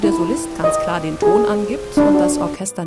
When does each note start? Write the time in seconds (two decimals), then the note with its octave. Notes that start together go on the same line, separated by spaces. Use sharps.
0.03 E4
0.64 D#5
1.22 G#4
1.97 D4
2.15 F#4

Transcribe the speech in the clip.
der Solist ganz klar den Ton angibt und das Orchester